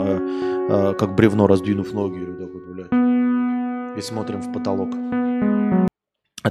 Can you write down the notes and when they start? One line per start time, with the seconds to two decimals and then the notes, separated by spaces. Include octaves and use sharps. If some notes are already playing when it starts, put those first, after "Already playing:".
Already playing: C#4
0.12 F#4
0.42 F#4
2.92 B3
5.12 B3
5.42 G#3
5.72 F#3